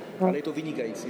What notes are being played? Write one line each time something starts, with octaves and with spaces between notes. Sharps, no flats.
F#3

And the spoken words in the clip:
Ale je to vynikající.